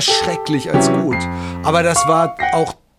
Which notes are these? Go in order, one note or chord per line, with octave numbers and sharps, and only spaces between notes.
G4 A4
C3 E3 F#3 C#4 G4
F2 C7
F5 C#6
F#5 G5 A#6 C7